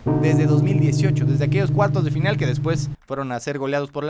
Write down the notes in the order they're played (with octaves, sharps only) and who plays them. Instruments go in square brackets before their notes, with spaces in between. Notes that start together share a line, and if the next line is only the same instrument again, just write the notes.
[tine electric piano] B2 D3 D#4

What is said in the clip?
desde 2018, desde aquellos cuartos de final que después fueron a ser goleados por el